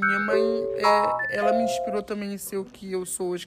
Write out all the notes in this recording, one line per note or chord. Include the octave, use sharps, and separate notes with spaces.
E6 F#6 G6 C#7
G4 A4 C#5
D#5 G#5 A#5 B5 C#6 E6
A6
C5 E5 F5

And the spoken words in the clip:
Minha mãe, é, ela me inspirou também a ser o que eu sou hoje.